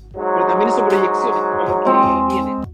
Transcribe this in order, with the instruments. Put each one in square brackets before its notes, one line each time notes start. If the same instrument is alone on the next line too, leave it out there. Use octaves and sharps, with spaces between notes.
[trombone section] G#2 F#3
[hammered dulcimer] G#3 C4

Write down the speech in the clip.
pero también hizo proyecciones para lo que viene.